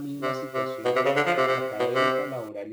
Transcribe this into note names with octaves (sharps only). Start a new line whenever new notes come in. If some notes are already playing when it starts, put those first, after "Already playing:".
C3
C3
B2
C3
C#3
D3
F3
C3
C3
B2
C3